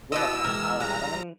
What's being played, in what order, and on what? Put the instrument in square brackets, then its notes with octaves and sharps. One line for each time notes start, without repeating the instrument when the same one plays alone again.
[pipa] B2 G4 D#5 [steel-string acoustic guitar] E4 [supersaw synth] E6
[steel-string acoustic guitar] E3 G#3 [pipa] A#4
[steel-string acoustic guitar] G3 F4 [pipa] G#3 [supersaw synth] A#5